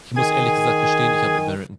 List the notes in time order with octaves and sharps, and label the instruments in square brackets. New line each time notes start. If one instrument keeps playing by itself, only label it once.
[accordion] D#3 [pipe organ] G#4 G#6 [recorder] G#5